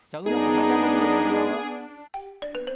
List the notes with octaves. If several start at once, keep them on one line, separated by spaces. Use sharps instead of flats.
F#2 B3 D4 D#4 G#4